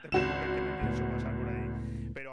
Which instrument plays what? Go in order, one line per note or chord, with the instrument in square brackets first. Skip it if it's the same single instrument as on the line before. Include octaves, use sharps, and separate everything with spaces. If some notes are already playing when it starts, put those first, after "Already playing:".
[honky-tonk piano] G#1 F#4 E7 [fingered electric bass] C#2
[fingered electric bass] C#2 A2 B3